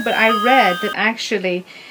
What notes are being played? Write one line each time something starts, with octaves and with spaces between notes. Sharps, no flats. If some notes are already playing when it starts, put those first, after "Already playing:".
Already playing: G#6
G7
D#6
G6
D#6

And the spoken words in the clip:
but I read that actually